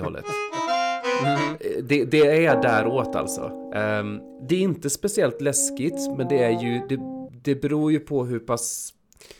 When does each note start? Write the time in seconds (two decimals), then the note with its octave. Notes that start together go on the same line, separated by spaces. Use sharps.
0.24 G#4
0.51 D#4 E4
0.67 C4 F5
1.03 B3 C4
1.24 F5
1.35 C#4 D#4 E4
2.49 C4 D#4 A#4 C#5 G5 G#5
5.14 A#4
5.56 C#4
5.89 C#4
6.18 F3
6.62 G4
6.96 C4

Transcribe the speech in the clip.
hållet. Mhm. det, det är däråt alltså. Ehm, det är inte speciellt läskigt, men det är ju, det, det beror ju på hur pass